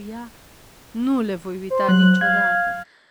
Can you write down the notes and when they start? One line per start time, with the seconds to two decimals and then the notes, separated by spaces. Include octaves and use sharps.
1.70 C5
1.89 F#3 F#6
2.21 F5 G#6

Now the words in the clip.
ea, nu le voi uita niciodată.